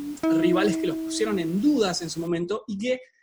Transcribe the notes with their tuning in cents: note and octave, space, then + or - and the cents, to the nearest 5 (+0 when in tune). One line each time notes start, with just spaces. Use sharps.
E4 -40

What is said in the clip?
rivales que los pusieron en dudas en su momento y que